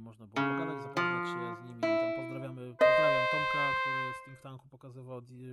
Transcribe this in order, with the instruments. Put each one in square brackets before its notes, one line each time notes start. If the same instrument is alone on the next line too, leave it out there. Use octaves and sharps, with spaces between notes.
[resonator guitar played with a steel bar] C#3
F3
E4
[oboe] C5 [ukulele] D#5